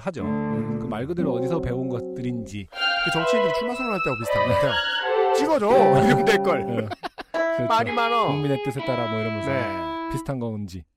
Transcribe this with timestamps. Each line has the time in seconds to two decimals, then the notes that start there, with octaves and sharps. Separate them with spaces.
0.18 D2 D3
1.18 F#3 C4
2.74 F5 G5 F6
3.16 B4 E5 B5 C6
3.73 E6
4.23 C5 D5 D#5 B5
4.66 A#5 F6 F#6 G#6
5.03 G4 A4 C5 F#5
5.70 C#3 G3 C4 G4
7.34 E4
7.88 G#4
8.80 E4